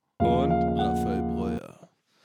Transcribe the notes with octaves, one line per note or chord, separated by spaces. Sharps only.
D#2 C#3 F3 F5
F5
F5
F#5